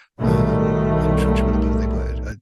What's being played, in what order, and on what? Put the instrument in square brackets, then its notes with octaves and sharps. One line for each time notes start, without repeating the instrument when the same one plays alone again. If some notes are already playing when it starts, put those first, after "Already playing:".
[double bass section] B1 A2 D#3 G3 A3